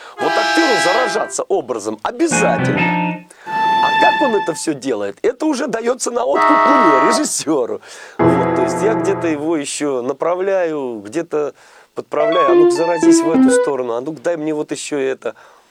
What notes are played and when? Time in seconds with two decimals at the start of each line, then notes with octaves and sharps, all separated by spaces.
0.19 E4 F4 G4 G#5
2.31 F3 A#3 D4 F#4 C5 G#5
2.58 C3 F3 G3 B3 C4
2.75 F3 D4 D#4 F5 A5
3.51 A5
6.35 D#4 F#4 G#4 E5
8.19 F2 B2 E4 G#4
12.20 E5
12.32 C#6
12.48 F4
12.76 A5
13.03 E4
13.34 C4
13.48 B4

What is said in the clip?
Вот актеру заражаться образом обязательно. А как он это все делает, это уже дается на откуп мне, режиссеру. Вот, то есть я где-то его еще направляю, где-то подправляю, а ну-ка заразись в эту сторону, а ну-ка дай мне вот еще это.